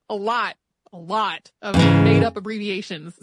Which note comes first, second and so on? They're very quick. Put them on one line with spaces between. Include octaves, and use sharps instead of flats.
F2 E3 G#2 C#3